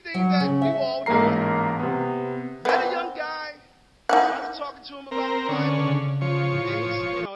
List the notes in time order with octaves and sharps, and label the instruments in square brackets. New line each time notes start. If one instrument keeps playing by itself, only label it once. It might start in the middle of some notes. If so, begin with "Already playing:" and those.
[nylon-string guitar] F#3
C#3
E5
[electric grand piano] A1 G#2 A#3 A#4 A#5 C7
C3 B3
[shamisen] B3 C4
D#4 E4 F#5
[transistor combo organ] C4 A#4
D3 C#4
[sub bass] C#3
[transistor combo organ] F3 C#5
[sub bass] A2
E1